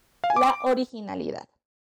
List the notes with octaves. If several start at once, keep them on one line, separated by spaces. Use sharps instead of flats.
F5
G#5
D6